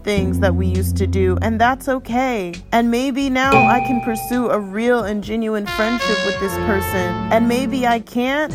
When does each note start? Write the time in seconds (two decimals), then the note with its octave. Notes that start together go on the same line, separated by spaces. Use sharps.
0.17 F2 B3 C4
3.52 B2 A3 G5 D#7
5.67 F4
6.00 F#3 C#5
6.46 F2 A#2 F3 A4
6.85 A2 F#3 A3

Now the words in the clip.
things that we used to do, and that's okay. And maybe now I can pursue a real and genuine friendship with this person, and maybe I can't,